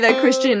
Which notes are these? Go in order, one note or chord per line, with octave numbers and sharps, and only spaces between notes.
C4